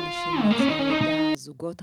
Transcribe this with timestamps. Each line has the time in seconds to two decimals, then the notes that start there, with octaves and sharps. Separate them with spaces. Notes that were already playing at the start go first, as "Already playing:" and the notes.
Already playing: F4
0.41 G#3
0.51 A#3
0.59 C#4
0.69 D#4
0.79 C#4
0.90 D#4
1.01 D#4